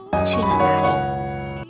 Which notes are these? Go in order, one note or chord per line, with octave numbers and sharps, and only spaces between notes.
F#2 D#5 G#5
C#6
B5
D#3 F#3 G#5
C#5 F#5
C#2 C#5 F#5